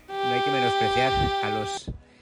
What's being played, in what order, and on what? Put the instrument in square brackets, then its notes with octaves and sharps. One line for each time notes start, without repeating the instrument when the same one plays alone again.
[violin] G4